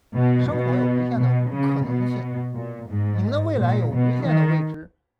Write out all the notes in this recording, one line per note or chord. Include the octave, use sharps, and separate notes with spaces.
B2
B2
B2
C#3
B2
A#2
G#2
A#2
B2
D#3